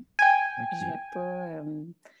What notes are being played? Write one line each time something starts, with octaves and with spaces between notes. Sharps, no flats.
G5 G#5